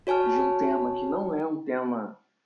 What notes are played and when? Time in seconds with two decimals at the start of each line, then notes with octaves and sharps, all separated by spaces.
0.07 F#4 C#5 G#5 A5 F6